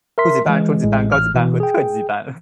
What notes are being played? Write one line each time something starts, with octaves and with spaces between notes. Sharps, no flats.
A#4 E5 C6 B6
E3 G#3
A1 A2 G#3
A1 F6
B2 E3
G#4 G5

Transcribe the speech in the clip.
初级班、中级班、高级班和特级班。